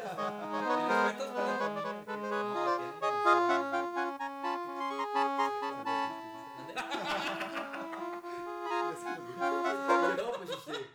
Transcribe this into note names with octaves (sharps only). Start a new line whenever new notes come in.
G#3 C#5 D#5
D#4
C#5
C5
B3 B4 C#5
G#3 A#4 C5
B3
G#3 B4
C5
G#3 B4 C#5
D5
G#3 B4 C#5
G#3 A4 B4
C5
G#4 B4 C#5
F4 D#5
C5 D5
G#4
G#4 C#5 D#5
F4 D#5 F5
C#4 E5 F#5
F4 F5 G5
C#4 F#5 G#5
C#4 G#5 A#5
F4 A5 B5
C#4
C6
G#4 C#6
A#5 C6
C#4 A5 B5
G#4 A#5 C6
C#4 A5 B5
C#4 A5 B5
E4
C#4
E4
E4
E4
E4
C#4
E4
F4
F4
G#4
B5
F4 G#5 A#5
F4
F#5 G#5
F4
C#4 F5 G5
C#4 E5 F#5
F4 A#4 C5
B4